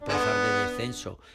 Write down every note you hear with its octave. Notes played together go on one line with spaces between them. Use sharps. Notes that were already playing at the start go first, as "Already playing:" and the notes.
Already playing: D4
D3 G#3 B3